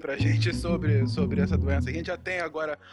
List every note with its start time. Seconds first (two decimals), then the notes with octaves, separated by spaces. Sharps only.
0.20 A2 C#4
0.53 B1 B3
0.68 F#3
0.86 A2
1.02 B3
1.18 F#1 F#3
1.27 A3
1.38 F#3
1.50 E2 B2 F#3
1.77 B3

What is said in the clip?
pra gente sobre, sobre essa doença. A gente já tem agora